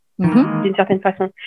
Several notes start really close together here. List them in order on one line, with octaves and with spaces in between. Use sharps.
D#3 E3 A#3 G#3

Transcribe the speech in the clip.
Mmh mh. d'une certaine façon.